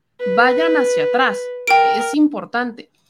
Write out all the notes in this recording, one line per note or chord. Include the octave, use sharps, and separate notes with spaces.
B4
A#4 G5 D7